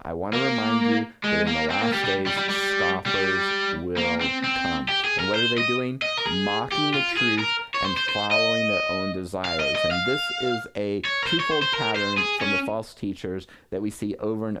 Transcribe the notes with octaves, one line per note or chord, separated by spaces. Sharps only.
A#3
G#3
A#3
C4
A#3
G3
G3
G3
G3
G3
G3
A#3
C4
C4
G4
G#4
A#4
C5
D#5
D#5
A#4
G#4
G4
F4
G#4
A#4
C#5
C5
C5
C5
D#5
F5
D#5
D#5
F5
C#5
A#4
C5
C#5
C5
C5
A#4
C5
G#4
C#4